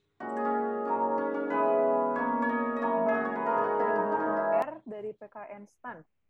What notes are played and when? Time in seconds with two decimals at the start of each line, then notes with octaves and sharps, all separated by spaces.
0.20 A#2 G#3 C#4 F#4
0.36 G#4
0.45 C#4
0.85 G#2 F#3 A#3 C#4
1.18 C#4
1.34 C#4
1.50 C#3 E3 G#3 B3 B4
2.15 B2 A#3 C#4 C#5
2.42 C#5
2.49 D#5
2.76 D#5
2.82 F#2 E3 A#3 C#4 C#5
3.08 G#4
3.14 F#4
3.25 C#5
3.36 B4
3.46 G#2 D#3 G#3 A#4
3.58 G#4
3.64 F#4
3.79 E4
3.96 D#4
4.12 G#2 E3 G#3 D#4
4.20 C#4
4.37 E4